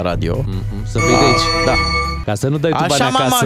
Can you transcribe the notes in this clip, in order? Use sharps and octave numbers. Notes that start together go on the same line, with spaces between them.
D1 G1 G#2
E3 D6 C#7
C#2 F#2 F3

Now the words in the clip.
radio. Mm, Să bei de aici. Da. Ca să nu dai tu bani Așa m-am acasă.